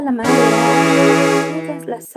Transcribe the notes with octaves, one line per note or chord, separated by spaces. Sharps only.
E3 C#4 G#4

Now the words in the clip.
la madre ave, todas las